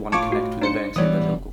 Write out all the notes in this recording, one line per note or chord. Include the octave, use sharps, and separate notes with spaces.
A2 F4 A5 C#6 D6 G#6 C#7
F#4
D4 D#4 C5 C#7
E3 G3 B3 C#5 D#6